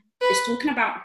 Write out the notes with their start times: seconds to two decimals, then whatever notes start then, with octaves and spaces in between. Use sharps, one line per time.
0.21 B4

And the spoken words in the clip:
Is talking about